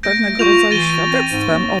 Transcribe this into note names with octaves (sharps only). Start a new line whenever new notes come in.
A3 G6 A#6 D7
F4 C#6 G6 F7
E3 A6 D#7 G7
C4 A6
G#2
D#2